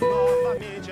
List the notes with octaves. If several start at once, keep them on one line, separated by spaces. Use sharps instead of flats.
B4